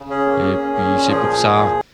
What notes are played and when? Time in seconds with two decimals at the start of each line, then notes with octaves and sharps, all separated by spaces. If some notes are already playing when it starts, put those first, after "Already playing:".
Already playing: C#3
0.10 C#4 G#4
0.26 A#3
0.42 A#3
0.59 C#4
0.75 C#4
0.91 A#2
1.08 F3 G#4
1.25 A#2
1.40 A#2
1.57 F3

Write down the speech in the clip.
Et puis c'est pour ça